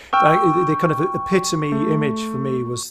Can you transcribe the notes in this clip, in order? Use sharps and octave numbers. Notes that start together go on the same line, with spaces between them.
G5 C#6 E6 F6
A3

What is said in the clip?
the, the kind of epitome image for me was